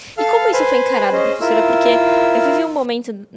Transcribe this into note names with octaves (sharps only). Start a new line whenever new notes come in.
A4 F5 F6
B4 C5 G#5
C#4 G#4 C5 D#5
E4 F4 A#4 E6